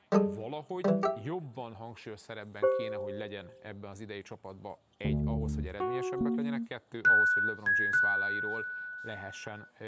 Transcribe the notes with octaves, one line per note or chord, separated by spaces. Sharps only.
G3 G#3 A4 D#6
E3 G3
G4 E5
G4 C5
D2
F#4
A#3
F#6
G#6
F#6